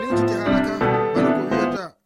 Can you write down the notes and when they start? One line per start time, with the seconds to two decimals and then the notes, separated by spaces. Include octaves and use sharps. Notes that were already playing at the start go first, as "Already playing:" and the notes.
Already playing: C5
0.10 A2 F3 B3
0.46 C3 G3 D4
0.81 B2 G3 B3 A4
1.16 C3 E3 B3 D4
1.51 E3 B3 F4 C5